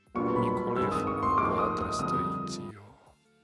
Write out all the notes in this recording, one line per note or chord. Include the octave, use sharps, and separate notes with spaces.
B1 A#2 G3 B3 D4 C#6
B5
G2 D#3 G#3 C4 E6
D#6
C#6
C6
A2 F3 A#3 D#4 D6
D#6
D#6
F2 D3 G3 D#6